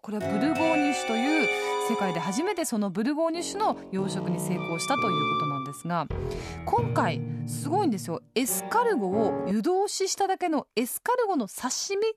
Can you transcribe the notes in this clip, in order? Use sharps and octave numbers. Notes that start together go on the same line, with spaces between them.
G#2 C#3 E3 F#4 E5
C4 D#4 G4 D5 F#5 D6 E7
G5
G#4 D7
B5
F#1
B1 D#3 F#3
D6
D2 B2 C#4
E1
E2
A#2 D3 D#3
F#3 G3 A#3
B1 E2 A#2 D3 C#4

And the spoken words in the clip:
これはブルゴーニュ種という世界で初めてそのブルゴーニュ種の養殖に成功したということなんですが、今回すごいんですよ。エスカルゴを湯通ししただけのエスカルゴの刺身